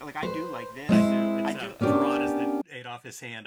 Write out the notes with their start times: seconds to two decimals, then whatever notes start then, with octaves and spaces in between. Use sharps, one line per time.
0.23 B4 C5
0.89 G#3 C4 E4
1.81 B3 C#4 D4 G4 A#4